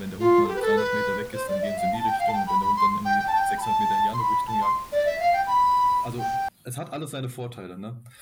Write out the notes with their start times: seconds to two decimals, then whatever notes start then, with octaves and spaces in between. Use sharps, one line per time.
0.19 F4
0.43 A4
0.47 G4
0.55 B4
0.61 A4
0.76 B4
1.33 C5
1.47 D5
1.62 E5
1.76 F5
1.93 A5
2.06 G5
2.19 F5
2.28 A5
2.32 G5
2.47 B5
2.61 B5
2.76 C6
3.04 G5
3.18 G5
3.27 A5
3.35 G5
3.57 B5
3.61 A5
4.13 C6
4.18 B5
4.47 A5
4.60 C6
4.92 D5
5.05 E5
5.19 F5
5.32 G5
5.47 B5
6.18 G5